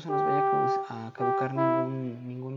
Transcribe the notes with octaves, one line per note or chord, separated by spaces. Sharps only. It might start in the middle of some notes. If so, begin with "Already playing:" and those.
G4
G4
E4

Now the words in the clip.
se nos vaya a caducar ningún, ningún